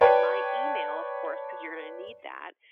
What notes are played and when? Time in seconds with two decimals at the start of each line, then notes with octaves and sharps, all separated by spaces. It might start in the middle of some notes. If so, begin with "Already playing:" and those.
0.01 B4 C#5 D5 G5 A5